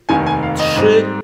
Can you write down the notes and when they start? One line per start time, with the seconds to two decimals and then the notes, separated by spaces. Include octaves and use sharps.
0.09 F1 D#2 D#3 G#5
0.26 G#5
0.43 F5
0.59 D#5
0.76 G#2 G3 C4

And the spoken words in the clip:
Trzy